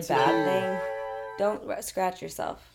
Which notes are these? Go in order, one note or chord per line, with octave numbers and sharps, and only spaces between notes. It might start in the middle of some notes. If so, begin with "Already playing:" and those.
A4 C#5 G5 B5